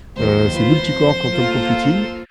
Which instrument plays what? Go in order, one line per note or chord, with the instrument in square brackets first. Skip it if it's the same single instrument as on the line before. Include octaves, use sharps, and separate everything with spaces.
[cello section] D#2 D#3 F3 [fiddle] C5
[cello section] F4 B4
F2 F3
A#3 F4 A4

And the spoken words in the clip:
c'est Multicore Quantum Computing,